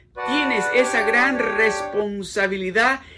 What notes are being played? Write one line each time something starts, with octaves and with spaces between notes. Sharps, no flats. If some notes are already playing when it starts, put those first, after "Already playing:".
F#4 B4 D5 F#5 A5
D4 G4 C#5 G5
D4 G4 C#5 G5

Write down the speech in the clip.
tienes esa gran responsabilidad